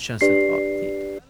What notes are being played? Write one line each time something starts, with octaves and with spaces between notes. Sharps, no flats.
D4 G4 B4 D5 C7